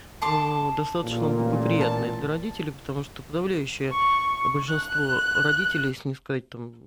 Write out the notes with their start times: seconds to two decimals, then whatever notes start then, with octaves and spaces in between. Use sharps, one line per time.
0.22 A5 C6 D6
1.03 A1 A#2
1.81 A5
3.91 C#6
4.69 F#6